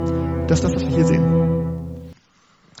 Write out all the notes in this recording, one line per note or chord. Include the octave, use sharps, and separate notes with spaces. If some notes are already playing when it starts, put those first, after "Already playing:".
Already playing: E2 C3 E3
E3